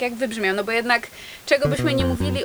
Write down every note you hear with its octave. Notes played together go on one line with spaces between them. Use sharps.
D3
B2
F2
F#2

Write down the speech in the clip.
jak wybrzmiał. No bo jednak, czego byśmy nie mówili